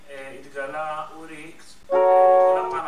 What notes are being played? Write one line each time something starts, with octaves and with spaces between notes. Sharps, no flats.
F#4 A4 A#4 C#5